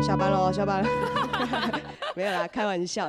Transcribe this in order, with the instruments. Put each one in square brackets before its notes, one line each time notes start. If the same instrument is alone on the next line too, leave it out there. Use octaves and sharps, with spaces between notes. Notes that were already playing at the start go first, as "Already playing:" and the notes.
Already playing: [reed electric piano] D2 D3 A3 D4 [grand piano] B4
[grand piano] C#5
B4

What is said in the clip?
下班喽，下班。没有啦，开玩笑。